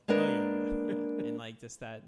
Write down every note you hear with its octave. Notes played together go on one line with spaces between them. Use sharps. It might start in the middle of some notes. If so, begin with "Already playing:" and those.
G#3 A#3 B3 D4 A#4